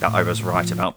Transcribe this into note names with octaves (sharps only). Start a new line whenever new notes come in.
A2
F3